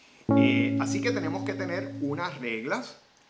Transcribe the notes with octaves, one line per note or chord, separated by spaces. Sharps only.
A2 C#4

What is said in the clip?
Eh, así que tenemos que tener unas reglas,